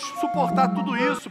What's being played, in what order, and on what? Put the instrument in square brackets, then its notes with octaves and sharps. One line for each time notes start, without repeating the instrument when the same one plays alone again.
[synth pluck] C#6
[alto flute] F5
[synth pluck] F3
F#3 G#3 E4
A#5
[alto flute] B4 [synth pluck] D#6 E6 D7